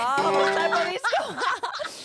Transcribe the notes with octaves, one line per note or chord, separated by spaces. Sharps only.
G3
E5
A5
C#6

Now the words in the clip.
bara var að sleppa því sko.